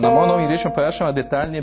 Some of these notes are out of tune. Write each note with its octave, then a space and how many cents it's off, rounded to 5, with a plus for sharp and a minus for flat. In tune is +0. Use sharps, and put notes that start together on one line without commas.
A#3 -15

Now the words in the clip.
nam on ovim riječima pojašnjava detaljnije,